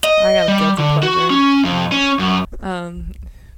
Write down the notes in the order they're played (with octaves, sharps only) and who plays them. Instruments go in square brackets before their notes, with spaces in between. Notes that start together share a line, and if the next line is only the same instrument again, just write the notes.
[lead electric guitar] D#5
G3
D3
F#4
C#4
F2
C#4
F#2